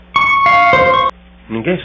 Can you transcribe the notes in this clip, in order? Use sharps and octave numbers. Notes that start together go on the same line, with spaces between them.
C#6
F5
C5
C#6